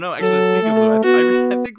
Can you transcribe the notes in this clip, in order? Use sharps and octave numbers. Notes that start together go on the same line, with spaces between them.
F#3 A4
A3
B3 F#4